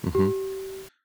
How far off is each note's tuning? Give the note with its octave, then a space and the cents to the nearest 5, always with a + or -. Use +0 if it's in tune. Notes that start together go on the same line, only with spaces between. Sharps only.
G4 -35